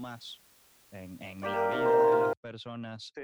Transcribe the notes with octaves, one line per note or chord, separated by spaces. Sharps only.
A#3 G4 D5 G5
A#4
C3 D#3
C5
C5 C6
C3 F4